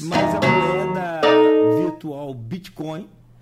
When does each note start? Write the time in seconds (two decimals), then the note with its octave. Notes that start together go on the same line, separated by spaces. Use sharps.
0.12 E2 G2 D#4
0.42 D#2 F#3 C#4
1.23 D#4 A4 D5